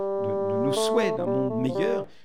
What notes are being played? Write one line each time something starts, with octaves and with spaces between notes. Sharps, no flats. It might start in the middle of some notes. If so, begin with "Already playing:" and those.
Already playing: G3
A3
F3
G3
A3
F3
G3